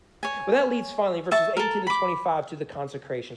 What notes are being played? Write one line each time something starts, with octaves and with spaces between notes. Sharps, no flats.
C#5 G#5
E5 A5 C#6
A4 A#4
B5 D6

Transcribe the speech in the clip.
Well, that leads finally, verses 18 to 25, to the consecration.